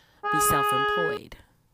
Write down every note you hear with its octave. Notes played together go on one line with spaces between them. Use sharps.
G#4